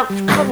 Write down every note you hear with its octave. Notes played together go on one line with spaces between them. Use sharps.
G3